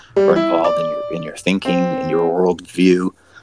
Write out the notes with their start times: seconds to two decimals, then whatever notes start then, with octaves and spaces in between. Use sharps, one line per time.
0.16 G3
0.36 E4
0.64 D5
1.65 C4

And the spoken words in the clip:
or involved in your in your thinking and your worldview,